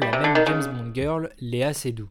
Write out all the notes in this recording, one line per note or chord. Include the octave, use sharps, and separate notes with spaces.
G3
C3
D3
D#3
C#3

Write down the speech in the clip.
la même James Bond girl, Léa Seydoux.